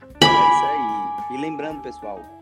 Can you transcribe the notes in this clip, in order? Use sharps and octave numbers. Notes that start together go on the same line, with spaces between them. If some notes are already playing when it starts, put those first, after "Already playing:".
G#5 B5 D6